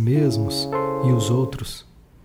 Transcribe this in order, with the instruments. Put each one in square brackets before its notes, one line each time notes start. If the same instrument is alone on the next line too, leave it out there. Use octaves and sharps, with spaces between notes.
[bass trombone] C#3 [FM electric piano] E4
[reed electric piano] A4 C5 C6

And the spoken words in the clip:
mesmos e os outros,